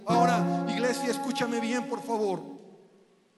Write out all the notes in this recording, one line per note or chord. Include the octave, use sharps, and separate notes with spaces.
F3 C#4 F4